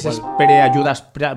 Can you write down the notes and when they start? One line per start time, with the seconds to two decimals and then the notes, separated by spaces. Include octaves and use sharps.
0.06 D#4
0.23 C4 F4 G4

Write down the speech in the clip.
se espere ayudas